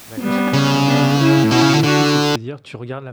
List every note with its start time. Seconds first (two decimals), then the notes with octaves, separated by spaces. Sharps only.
0.21 G3 B3
0.53 C#3
0.86 B3 D4
1.19 C#4 E4
1.43 A2
1.51 B2 C#4 E4
1.62 C#3
1.73 D3
1.83 D3 D4 F#4